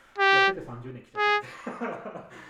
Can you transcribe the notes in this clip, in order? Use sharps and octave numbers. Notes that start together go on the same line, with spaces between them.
G4
G#4